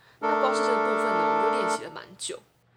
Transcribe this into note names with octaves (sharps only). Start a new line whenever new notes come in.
A3 D4 A4 A#4